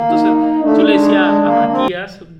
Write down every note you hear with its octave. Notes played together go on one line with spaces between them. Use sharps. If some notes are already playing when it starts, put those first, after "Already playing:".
Already playing: A#3
D#4
A3 D4
G#3
G#3
A#3
C4